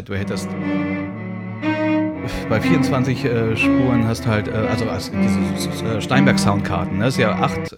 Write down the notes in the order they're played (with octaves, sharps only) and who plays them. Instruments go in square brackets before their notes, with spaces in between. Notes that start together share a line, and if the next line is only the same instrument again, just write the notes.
[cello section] G2 D#3 F#3
D4
A2 F#3
D#4
F#2 C#3 E3
C4
E2 C#3 F3
C#4
E2 C3 E3
B3
F#2 D3 F3 G3
G2 D#3 F#3 G3
G2 E3 F#3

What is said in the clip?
du hättest bei 24 äh, Spuren hast du halt, äh, also, also diese äh, Steinberg-Soundkarten, ne? das ist ja acht,